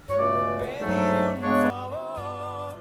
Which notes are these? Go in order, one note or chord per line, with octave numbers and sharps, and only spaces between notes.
C#5
C#2 B2 A3 C#4 D5
G#2 F#3 A3
C#3 G#3 B3 D4 C#5